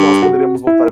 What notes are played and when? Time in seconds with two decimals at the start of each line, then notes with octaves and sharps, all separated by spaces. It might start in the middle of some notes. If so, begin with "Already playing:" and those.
Already playing: G2
0.23 F#4
0.67 E4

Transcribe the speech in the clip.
nós poderemos votar